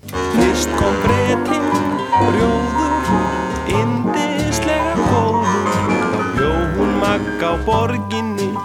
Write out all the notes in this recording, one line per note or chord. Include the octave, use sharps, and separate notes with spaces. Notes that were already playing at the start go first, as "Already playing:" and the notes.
F#2
G#2 B3 D4 F4 A#4 C#5
F#2
G2
B3 D4 F4 A#4 C#5
F#2
C3
B3 D4 F4 A#4 C#5
F#3 A#3 D#4 G#4
G#2 F#3 A#3 D#4 G#4
A2
F#2 F#3 A#3 D#4 G#4
F#2
G#2
F2 F#3 A#3 D#4 G#4
F#2
G2
G#2 B3 D4 G4 A#4 C#5